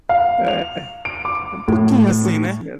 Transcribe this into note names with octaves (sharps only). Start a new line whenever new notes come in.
F5
F7
D7
D6
A2